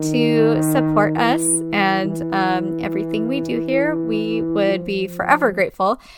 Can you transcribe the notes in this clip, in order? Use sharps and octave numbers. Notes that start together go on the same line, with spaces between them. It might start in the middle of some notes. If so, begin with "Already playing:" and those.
Already playing: D#3
E3
E3
F3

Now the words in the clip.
to support us and um, everything we do here, we would be forever grateful.